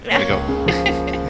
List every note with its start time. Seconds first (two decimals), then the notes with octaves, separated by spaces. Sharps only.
0.11 A#3 C#5
0.30 C#2
0.48 C#3
0.66 F3
0.85 A#3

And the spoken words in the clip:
gotta go.